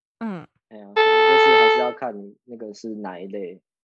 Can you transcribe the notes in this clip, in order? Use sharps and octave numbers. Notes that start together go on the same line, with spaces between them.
A4